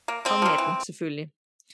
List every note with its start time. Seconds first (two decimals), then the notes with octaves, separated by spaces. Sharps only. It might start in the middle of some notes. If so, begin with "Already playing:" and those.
0.08 A#3
0.25 D3 C4
0.42 F3 A#3
0.58 E3